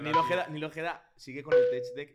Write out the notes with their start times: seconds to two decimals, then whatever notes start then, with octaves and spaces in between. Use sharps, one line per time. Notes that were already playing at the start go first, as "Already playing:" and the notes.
0.14 B5
1.52 B4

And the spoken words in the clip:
Ni lo tío. Ojeda, ni lo Ojeda sigue con el tech deck.